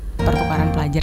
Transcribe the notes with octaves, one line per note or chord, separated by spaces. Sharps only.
F2 D#3 A#3 A#4
G5
F2 D#3 A#3